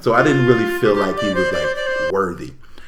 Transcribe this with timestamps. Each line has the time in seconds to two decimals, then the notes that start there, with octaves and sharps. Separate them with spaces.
0.14 F4
0.83 G4
0.94 G4
1.17 D5
1.34 C5
1.52 D5
1.64 C5
1.75 D5
1.87 C5